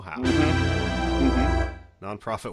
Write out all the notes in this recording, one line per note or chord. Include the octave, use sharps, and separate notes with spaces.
B1 F2 E4 G5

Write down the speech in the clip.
how. Mm-hmm. You know, I mean, nonprofit